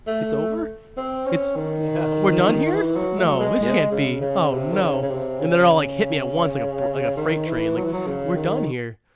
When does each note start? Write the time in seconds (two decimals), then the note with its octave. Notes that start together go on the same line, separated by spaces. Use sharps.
0.07 A3
0.97 C4
1.26 C#4
1.56 D#3
2.74 E3
2.96 F#3
3.19 A3
3.29 F#3
3.40 G#3
3.63 G#3
3.92 C#3
4.21 C#3
4.52 C3
4.73 D#3
4.81 C#3
5.03 C#3
5.11 C3
5.40 C#3
7.17 D#3
7.47 E3
7.77 F#3
7.84 E3
7.93 F#3
8.07 C#3
8.35 D#3